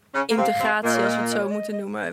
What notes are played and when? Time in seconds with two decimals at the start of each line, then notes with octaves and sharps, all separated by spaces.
0.14 C#3 C#4
0.31 A#3
0.37 C3 C4 F5
0.61 C3 C4
0.84 A#2 A#3 D#5
0.93 C#5
1.01 D#5
1.31 D#5
1.40 C#5
1.50 D#5
1.71 D#5